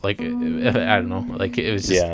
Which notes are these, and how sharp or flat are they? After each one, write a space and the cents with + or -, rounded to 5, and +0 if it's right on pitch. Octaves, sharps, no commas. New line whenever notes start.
B3 -30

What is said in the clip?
Like I don't know. Like it was just Yeah.